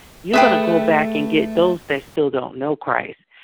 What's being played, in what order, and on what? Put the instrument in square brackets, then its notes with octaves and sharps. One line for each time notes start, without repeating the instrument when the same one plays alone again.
[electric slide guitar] A3 E5 [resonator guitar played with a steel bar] G#4 B4 G5